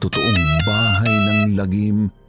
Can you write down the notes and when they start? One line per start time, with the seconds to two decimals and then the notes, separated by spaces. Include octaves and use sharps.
0.13 D#5
0.36 E5
0.60 F5
1.07 E5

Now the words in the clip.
totoong bahay ng lagim